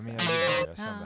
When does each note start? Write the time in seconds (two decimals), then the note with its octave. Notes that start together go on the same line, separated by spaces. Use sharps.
0.20 F3
0.28 E3 B4
0.42 C5
0.49 D#3